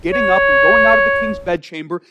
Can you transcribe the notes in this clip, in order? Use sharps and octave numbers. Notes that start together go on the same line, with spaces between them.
C#5